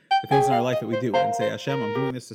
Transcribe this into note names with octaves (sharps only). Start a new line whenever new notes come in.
G5
G#4 C#5 G5 G#5
F5
D#5
C5
A#4 C5 F5 A#5
C5
A#4
G4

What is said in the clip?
the things in our life that we do and say, Hashem, I'm doing this to